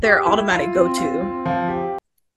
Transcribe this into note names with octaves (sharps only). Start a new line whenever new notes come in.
G4
E4
F4
C4
F4
C4
F3
G4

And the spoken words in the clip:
their automatic go-to?